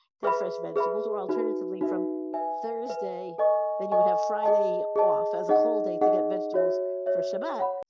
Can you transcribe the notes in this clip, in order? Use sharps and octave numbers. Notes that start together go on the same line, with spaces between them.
G#4 B4 E5 B5
G#4 B4 E5 B5
D#4 F#4 B4 E5
D#4 F#4 B4 E5
B4 E5 G#5
B4 E5 G#5
A4 D#5 G#5 C#6
A4 D#5 G#5 C#6
G#4 D#5 A5
G#4 D#5 A5
D#4 G#4 D#5 F#5
D#4 G#4 D#5 F#5
F#4 C#5 E5
F#4 C#5 E5
C#5 F#5 B5